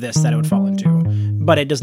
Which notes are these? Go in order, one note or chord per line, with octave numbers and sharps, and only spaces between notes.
D#3
G3
E3
G#2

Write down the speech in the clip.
this that it would fall into, but it does